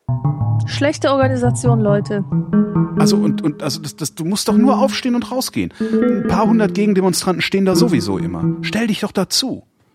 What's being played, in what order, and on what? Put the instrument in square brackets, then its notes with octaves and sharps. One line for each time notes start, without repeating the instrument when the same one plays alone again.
[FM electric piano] B2
D3
A2
A2
B2
C3
D3
E3
G#3
E3
G#3
G#3
A3
A3
B3
A3
F3
E3
F3
E3
E3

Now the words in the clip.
Schlechte Organisation, Leute. Also und und also das, das, du musst doch nur aufstehen und rausgehen. Ein paar hundert Gegendemonstranten stehen da sowieso immer. Stell dich doch dazu